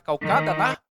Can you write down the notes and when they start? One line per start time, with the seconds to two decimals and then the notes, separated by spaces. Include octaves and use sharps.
0.21 D#3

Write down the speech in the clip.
calcada na